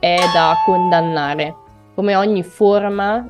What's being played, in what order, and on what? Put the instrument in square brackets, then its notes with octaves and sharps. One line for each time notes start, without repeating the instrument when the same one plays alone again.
[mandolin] C#5 A5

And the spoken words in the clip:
è da condannare, come ogni forma